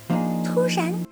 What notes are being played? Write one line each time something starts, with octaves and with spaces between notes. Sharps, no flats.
F3 A#3 B3 D4 D#4 G#4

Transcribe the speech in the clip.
突然